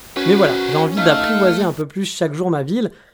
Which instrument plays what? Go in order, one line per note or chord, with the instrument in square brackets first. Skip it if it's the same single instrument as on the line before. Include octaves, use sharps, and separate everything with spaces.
[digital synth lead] C#4 [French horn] F#4 [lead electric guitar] B4 C5
[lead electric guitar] A3 [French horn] D#4 [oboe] F5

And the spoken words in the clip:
Mais voilà, j'ai envie d'apprivoiser un peu plus chaque jour ma ville